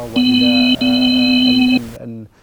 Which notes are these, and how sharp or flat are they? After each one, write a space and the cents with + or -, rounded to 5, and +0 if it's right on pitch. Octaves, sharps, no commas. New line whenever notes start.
B3 +30
B3 +40